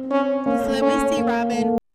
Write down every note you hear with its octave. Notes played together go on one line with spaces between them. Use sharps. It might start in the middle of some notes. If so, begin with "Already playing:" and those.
Already playing: C4
C#4
A#3 C#4
A3
C#4
A#3
A3
A#3